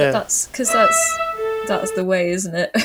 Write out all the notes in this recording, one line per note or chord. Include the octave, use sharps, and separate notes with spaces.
E5
A4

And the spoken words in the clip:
that. That's because that's that's the way, isn't it?